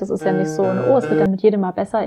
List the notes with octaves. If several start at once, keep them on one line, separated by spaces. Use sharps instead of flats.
D#3
B2
D#3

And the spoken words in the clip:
Das ist ja nicht so, ein, oh, es wird dann mit jedem Mal besser.